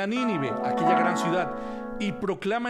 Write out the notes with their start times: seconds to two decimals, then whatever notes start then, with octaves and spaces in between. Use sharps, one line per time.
0.16 A3 A4
0.31 C#3
0.46 B2
0.62 B3
0.77 A3 F#4
0.86 E4
0.92 A3 C#4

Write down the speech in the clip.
a Nínive, aquella gran ciudad, y proclama